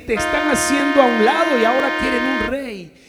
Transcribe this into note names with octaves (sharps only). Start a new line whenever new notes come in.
D#4 F4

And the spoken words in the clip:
te están haciendo a un lado y ahora quieren un rey.